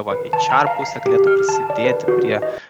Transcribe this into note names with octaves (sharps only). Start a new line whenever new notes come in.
B4
A5
A#5
F5
C7
G4
F6
A5
D5
B4
F#4
D#5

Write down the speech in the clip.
va, HR pusė galėtų prisidėti prie